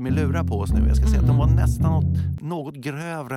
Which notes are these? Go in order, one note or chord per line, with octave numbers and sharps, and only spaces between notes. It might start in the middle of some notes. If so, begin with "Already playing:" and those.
F2 C3
C2 F3 A3
B2
C#2 A#2
F2 C#3